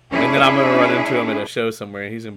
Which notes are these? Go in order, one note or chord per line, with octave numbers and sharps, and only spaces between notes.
C#4 D4 E4 G#4